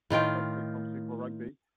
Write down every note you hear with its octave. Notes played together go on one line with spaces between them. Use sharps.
A2 D#3 F4 G5